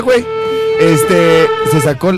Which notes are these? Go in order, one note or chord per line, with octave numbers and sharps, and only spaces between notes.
A4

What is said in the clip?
güey. Este, se sacó,